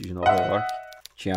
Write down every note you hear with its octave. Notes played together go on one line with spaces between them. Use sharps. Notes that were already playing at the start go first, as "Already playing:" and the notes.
D#5 E5 F#5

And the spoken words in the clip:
de Nova York, tinha